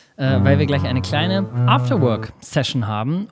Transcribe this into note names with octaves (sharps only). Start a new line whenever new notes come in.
G2
F#2
A2
B2
A2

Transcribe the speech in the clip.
äh, weil wir gleich eine kleine Afterwork-Session haben.